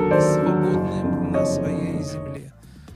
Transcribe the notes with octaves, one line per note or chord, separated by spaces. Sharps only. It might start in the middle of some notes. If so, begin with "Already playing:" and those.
Already playing: D#2 D3 F#3 A4 A#4
D#2 C5 D5
D3 F#3
F#1
F2 D3
F#1 C#5 D#5
F2 D3
F1